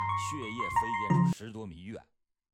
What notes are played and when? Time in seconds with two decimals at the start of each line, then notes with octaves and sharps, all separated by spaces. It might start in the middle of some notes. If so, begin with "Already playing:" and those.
Already playing: G2 A#5 C6
0.09 C#6
0.42 C#6
0.60 C6
0.76 A#5
0.94 C6
1.10 C#3 F3 A#5